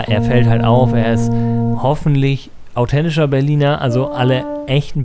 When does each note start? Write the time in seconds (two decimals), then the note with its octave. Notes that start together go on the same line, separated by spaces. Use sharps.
0.08 A#2 A#3
3.86 D4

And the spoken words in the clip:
er fällt halt auf, er ist hoffentlich authentischer Berliner, also alle echten